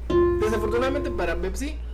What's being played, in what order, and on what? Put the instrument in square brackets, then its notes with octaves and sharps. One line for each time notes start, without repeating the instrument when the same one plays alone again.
[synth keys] E2 G#2 [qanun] F4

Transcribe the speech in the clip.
desafortunadamente para Pepsi